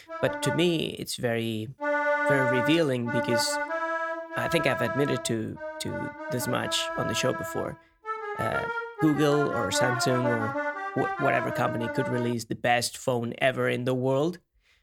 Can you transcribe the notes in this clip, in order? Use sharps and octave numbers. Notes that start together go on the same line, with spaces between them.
E4
D4
D4
D4
D4
D4
D4
E4
E4
D#4
D4
D#4
D4
E4
A4
G#4
A4
A#4
A#4
G#4
G4
F4
C#4
D4
F#4
F4
E4
D4
C#4
D4
G4
G4
F4
E4
D#4
D#4
D4
D4
D#4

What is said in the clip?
But to me, it's very, very revealing because I think I've admitted to to this much on the show before. Uh, Google or Samsung or wh- whatever company could release the best phone ever in the world,